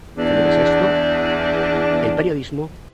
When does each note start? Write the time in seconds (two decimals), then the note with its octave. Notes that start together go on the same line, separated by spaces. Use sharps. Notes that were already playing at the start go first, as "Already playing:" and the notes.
0.17 E2 D4